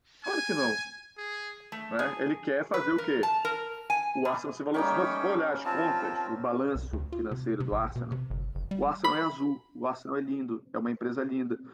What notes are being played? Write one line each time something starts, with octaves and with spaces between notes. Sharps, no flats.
G#5
G#4
A3
G#4
B4
A#4
A5
A#4
G#5
B2
G3 A3 A#3 C#4 D#4 G5
C4 F4 A5
C2
D2
F4
C3
C3
A1
B2
C3
G1
F#1
G3
B5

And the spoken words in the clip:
Claro que não. Né? Ele quer fazer o quê? O Arsenal se valor. Se você for olhar as contas, o balanço financeiro do Arsenal, o Arsenal é azul, o Arsenal é lindo, é uma empresa linda,